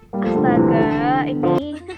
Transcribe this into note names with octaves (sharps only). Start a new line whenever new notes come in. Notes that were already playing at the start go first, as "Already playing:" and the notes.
G3 A#3
F3 A3
D3 F3
C3 E3
C3 E3
D3
D3
D3 F3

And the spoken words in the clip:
astaga ini